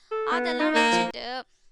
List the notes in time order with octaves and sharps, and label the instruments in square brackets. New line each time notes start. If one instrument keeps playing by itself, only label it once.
[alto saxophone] A4
B3
D#4
[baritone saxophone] A#3
[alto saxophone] F3